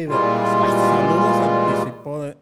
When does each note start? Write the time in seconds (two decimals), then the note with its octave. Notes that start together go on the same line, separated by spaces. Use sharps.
0.09 A#2 E3 G3 G#3 F4